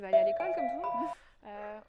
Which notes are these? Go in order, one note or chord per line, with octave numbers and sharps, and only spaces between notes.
E5
G#5
F5
B5